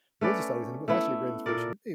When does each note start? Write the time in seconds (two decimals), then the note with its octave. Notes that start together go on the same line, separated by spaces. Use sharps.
0.21 A3 C#4 B4 D5
0.88 A3 B3 E4
1.46 A#2 A4 A#4 D5